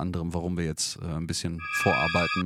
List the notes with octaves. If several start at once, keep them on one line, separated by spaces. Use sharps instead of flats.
D6 D#6 G#6 D7 E7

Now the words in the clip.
anderem, warum wir jetzt ein bisschen vorarbeiten